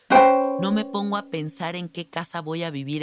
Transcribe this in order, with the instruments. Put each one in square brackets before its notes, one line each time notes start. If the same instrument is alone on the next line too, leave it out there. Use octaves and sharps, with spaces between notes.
[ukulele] C#4 B4 C5 G5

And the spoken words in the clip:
No me pongo a pensar en qué casa voy a vivir